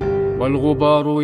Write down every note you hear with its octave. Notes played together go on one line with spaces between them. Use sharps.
G1 C2 G2 G4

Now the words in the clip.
والغبار